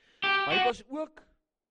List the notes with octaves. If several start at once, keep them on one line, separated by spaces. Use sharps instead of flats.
G4
F#4